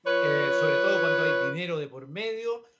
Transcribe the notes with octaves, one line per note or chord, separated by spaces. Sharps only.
F3 B4 C#5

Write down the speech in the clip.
eh, sobre todo cuando hay dinero de por medio,